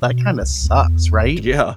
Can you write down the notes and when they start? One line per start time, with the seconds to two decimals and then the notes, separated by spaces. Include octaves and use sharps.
0.02 B2
0.42 C2
0.63 E2
1.23 F#1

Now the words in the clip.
That kind of sucks, right? Yeah.